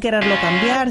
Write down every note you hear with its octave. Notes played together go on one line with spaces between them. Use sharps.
C#4 F4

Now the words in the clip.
quererlo cambiar,